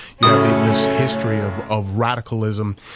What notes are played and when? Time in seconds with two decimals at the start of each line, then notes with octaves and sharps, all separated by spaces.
0.23 F#2 A2 C#3 A3 C#4 D#6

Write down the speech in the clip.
you have the, this history of of radicalism